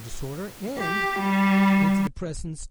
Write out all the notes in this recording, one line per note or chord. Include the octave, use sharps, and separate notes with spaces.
G4
G3